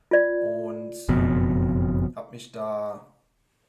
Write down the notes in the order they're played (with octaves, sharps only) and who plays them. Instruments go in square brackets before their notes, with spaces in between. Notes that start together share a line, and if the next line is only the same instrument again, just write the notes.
[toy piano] F4 D5
[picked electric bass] F#1 F2 B2